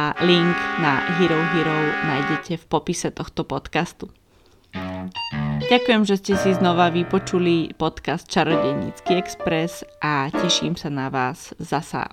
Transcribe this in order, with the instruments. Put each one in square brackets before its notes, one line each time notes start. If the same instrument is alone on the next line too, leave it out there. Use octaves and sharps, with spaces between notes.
[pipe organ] G#3 C#4 F#4 G4
[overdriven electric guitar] F#2
A#5
D2
B4
[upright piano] B1 C3 D#4 D5 G6
[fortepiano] D4 F#4 B4 D5 E5
F4 G#4 E5
D5
D4 E4 A#4 C#5 D#5